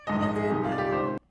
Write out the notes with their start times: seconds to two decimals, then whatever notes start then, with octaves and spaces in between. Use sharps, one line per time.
0.07 A#1 G#2 D#3 D#5
0.22 D#5
0.36 G#4
0.50 C2 C3 D#3 G4
0.64 F4
0.78 G4
0.92 C#2 C3 D#3 C5